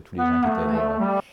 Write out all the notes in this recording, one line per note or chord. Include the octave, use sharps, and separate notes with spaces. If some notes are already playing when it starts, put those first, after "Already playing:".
B3
A3
A3
G3